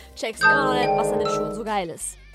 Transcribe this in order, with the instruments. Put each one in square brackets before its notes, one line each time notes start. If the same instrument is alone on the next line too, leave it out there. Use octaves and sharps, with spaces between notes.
[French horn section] G#2 D3 D#3 [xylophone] A5 D#6 G6
[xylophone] G5
E6